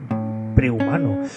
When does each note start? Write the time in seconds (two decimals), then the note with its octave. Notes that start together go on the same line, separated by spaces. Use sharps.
0.11 A2
0.80 C#4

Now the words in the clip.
prehumano